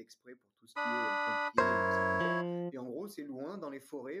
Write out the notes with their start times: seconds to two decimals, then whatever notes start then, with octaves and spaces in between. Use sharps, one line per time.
0.76 D4 B5 D#6
1.58 F#2 E4 A#4 C5 C#5
2.21 F3